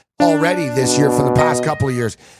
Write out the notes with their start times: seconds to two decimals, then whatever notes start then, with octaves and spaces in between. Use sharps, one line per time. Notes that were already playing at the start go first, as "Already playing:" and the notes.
0.20 D4
0.80 B2
1.39 D#5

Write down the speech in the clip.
already this year from the past couple of years.